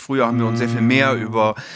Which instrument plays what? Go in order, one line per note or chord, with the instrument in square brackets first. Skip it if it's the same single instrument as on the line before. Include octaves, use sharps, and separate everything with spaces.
[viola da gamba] A#2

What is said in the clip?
früher haben wir uns sehr viel mehr über